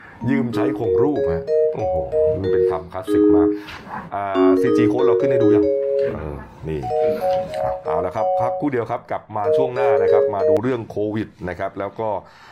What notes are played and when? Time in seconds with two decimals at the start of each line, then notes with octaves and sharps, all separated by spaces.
0.21 A#3
0.53 D#4 G#4
0.84 F#4 A#4
1.16 G#4 C#5
1.47 A#4 D#5
1.79 C#5 F#5
2.12 A#4 D#5
2.44 F#4 A#4
3.07 D#4 G#4
4.35 C#4 F#4
4.57 A#4
4.66 D#4 G#4
4.99 F#4 A#4
5.20 G#4 C#5
5.41 D#4 G#4
5.63 G#4 C#5
6.83 F#5
6.90 A#4 D#5
7.21 C#5 F#5
7.48 D#5
7.53 C#5 F#5
7.85 A#4 D#5
8.17 C#5 F#5
9.44 A#4 D#5
9.76 G#4 C#5
9.97 A#4
10.08 G#4 C#5
10.40 A#4 D#5